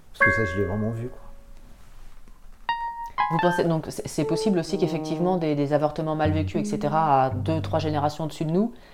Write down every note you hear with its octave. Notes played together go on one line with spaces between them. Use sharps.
C#5 C#6 G6 G#6 C7
A#5
G#5 B5 C6
A5 G6
A4
D#3
F#2 D4
G#3
G1